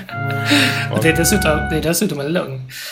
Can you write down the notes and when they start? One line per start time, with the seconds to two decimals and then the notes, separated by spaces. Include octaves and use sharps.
0.11 A2 C#3 F5
1.04 G1 C#2 F#5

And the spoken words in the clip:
Det är, dessutom, det är dessutom en lögn.